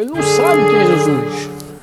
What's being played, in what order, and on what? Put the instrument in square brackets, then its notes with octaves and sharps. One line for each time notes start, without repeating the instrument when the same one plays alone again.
[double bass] D3 F#3 [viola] G#4